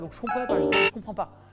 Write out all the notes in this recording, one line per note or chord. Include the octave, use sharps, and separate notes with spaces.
F#5 G#5 E6
D#2 D4
G3 A4 A#5